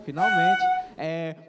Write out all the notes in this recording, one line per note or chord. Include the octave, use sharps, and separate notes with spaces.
F#5